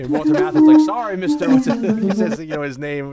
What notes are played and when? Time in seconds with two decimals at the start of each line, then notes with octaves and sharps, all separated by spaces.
0.08 D4
0.24 D#4
0.37 F#4
0.52 D#4
1.26 D4
1.46 C4
1.66 A#3
1.86 A3
2.01 G3
2.16 A3